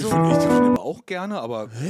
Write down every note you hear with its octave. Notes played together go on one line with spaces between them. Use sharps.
E3
D4
B3